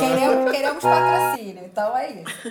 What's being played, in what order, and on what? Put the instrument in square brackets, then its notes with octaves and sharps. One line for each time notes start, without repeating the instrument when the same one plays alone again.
[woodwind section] C4
[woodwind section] B2 [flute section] G#5 A#5 F6